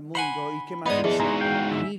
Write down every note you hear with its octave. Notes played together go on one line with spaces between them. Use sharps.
C5 F#5 G#5 B5
G#3 B3 D#4 D5 D#5 B5 D#6
E2 G#4 A4 D#5
G#2 G#3 F#4 A#5
F5 G5
D4 E5 E6